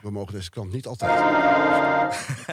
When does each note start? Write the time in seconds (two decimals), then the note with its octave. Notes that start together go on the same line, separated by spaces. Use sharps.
1.03 F#2 D3 F3 A#3 D#4 F5